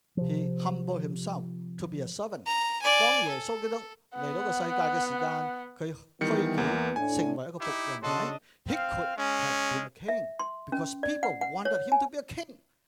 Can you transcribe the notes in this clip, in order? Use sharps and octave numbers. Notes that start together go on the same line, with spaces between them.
C3 F3
A#5
D5 G#5
A4
B3 F#5
D#3 E3 G3 B3 C#7
E2 A#3
A2 D4 G#5
D#4 E4 G4
C#3 D4 F#4 A4 D#5 C6
C4 F5
G#3 C#4
E5
C6
C#4
D5
F#5
F#5
C#5
G#5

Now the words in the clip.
He humbled himself to be a servant. servant。當耶穌基督嚟到個世界嘅時間，佢虛己成為一個僕人，係咪？He could have been a king because people wanted him to be a king。